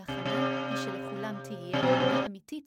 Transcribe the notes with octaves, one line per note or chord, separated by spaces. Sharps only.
C3
C3
C3
B2
C3